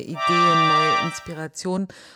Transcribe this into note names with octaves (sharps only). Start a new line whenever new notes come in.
D5 E5 G5 A#5 D6